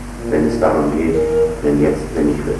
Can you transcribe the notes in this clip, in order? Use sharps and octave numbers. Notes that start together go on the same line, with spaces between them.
A#2
E2 A#4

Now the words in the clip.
wenn es darum geht, wenn, jetzt, wenn ich